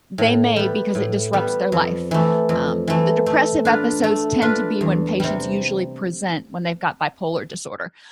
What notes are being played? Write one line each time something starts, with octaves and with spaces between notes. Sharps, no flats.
A2
G3 B3
A2
G3 B3
F2
E3 A3
F2
E3 A3
A3
D4 F4 B4
A3
D4 F4 B4
E2
C3 G3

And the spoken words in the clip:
They may because it disrupts their life. Um, the depressive episodes tend to be when patients usually present when they've got bipolar disorder.